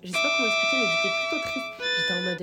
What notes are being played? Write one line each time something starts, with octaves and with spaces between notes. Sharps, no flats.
E5 D6
B4 A6